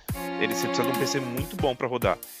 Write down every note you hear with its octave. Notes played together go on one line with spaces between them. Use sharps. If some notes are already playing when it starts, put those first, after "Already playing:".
F3 C#4 F4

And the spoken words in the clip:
Ele, você precisa de um PC muito bom pra rodar.